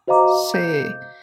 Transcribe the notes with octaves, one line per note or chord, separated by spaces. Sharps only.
F#4 C5 D#5 F5 A#5 D6
G6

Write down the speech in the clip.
se,